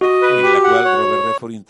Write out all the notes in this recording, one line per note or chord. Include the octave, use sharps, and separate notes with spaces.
F#4 D#5
B4
G4
F#5
C#5